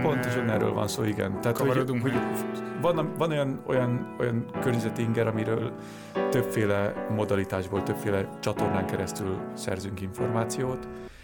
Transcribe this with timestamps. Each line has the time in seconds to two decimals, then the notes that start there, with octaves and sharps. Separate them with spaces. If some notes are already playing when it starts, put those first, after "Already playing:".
Already playing: F#2 E3 G3 D4 F#4
0.52 F#2 E3 G3 D4 F#4
1.32 B2 A3 E4 G4
2.13 B2 A3 E4 G4
2.93 F#3 A3 E4 B4
3.73 F#3 A3 E4 B4
4.54 A2 E3 G3 D4 G4
5.34 A2 E3 G3 D4 G4
6.15 G3 B3 D4 G4 C#5
6.96 G3 B3 D4 G4 C#5
7.76 C#3 E3 A3 C#4 F#4
8.57 C#3 E3 A3 C#4 F#4
9.37 B2 F#3 A3
10.18 B2 F#3 A3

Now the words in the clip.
Pontosan erről van szó, igen. Tehát, hogy, hogy van, van olyan, olyan, olyan környezeti inger, amiről többféle modalitásból, többféle csatornán keresztül szerzünk információt,